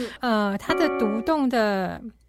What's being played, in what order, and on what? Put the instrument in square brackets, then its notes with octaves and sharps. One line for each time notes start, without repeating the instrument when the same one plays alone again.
[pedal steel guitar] C#4 D5 [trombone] F#4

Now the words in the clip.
呃，它的独栋的